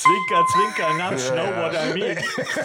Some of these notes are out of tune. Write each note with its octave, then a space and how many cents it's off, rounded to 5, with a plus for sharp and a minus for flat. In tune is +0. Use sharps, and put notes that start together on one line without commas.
C6 -15